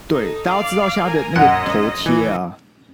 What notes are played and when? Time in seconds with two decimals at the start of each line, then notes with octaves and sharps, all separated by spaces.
0.12 D#4 A4
0.47 D5 F5
1.04 A#4 G#5
1.36 F#2 D#5 F#5
2.06 E3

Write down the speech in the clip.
对，大家知道现在的那个头贴啊，